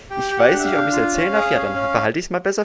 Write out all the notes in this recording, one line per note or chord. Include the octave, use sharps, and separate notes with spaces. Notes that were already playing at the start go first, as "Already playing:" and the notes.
G4 G5
G4
F#5
D4
E5
F5
D4
F4
C#4
G#4
C#4
C#4